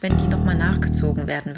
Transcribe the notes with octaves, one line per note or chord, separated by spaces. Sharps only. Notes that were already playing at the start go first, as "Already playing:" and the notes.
D#1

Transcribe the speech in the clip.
wenn die nochmal nachgezogen werden